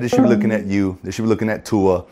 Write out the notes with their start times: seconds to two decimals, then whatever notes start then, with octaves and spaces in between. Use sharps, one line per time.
0.13 B3
0.18 C4
0.24 G#3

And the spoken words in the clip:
They should be looking at you. They should be looking at Tua.